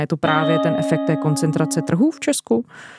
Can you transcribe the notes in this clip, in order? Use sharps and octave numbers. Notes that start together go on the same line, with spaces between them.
C#4 D#5